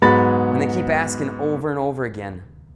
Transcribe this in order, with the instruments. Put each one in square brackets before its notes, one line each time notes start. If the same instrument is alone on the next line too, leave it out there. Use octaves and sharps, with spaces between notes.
[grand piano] G#2 F#3 B3 G#4 B5 A6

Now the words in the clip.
When they keep asking over and over again,